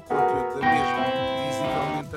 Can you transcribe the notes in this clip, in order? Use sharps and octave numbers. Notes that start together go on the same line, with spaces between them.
B3 F#4 G#4 A#4
B2 B3 G5 A#6
C4 E4
D#4 G4